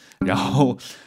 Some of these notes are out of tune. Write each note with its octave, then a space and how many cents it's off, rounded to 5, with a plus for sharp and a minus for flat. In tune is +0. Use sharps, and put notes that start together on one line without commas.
G3 +0 C#4 +0